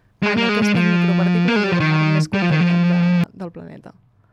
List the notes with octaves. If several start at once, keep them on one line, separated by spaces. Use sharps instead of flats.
G#3
A#3
G#3
G#3
F3
A#3
G#3
G3
F3
D#3
G3
F3
D#3
F3